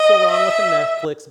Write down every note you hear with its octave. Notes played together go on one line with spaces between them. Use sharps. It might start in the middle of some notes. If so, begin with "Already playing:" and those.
Already playing: D#5
E5